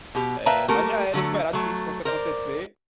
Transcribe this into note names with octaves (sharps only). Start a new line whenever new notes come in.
B2 G4
B4 E5 F5 G5 A5 A#5
A3 A#3 G4 A#4
D3 F#3 A3
F#3 A3
A#4 C5 D5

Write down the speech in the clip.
É, mas já era esperado que isso fosse acontecer.